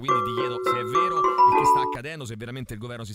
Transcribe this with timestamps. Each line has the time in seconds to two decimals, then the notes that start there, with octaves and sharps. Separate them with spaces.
0.08 F#4 B4 D6
0.37 F#4 B4
0.66 F#4 B4 E6
0.95 F#4 B4 D6
1.17 D6
1.24 F#4 B4 C6
1.38 B5
1.52 D4 F#4 A4 A5
1.64 B5